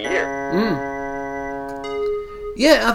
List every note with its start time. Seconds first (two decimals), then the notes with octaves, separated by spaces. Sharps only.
0.04 C#3 B6
1.84 G#4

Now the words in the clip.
years. Mm. Yeah,